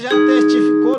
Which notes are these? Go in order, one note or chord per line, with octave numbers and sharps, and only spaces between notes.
D#4 G#4